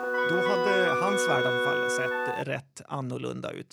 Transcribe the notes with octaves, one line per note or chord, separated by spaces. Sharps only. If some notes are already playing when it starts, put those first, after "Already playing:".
Already playing: B3 F#4
B5
C#6
C#6
B5
C#6
D6
C#6
A5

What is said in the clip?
då hade hans värld i alla fall sett rätt annorlunda ut.